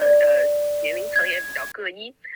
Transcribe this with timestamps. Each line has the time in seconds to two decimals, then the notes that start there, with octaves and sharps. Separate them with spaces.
0.01 D5
1.16 G#6